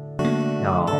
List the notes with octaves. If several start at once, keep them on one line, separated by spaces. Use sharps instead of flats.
A#3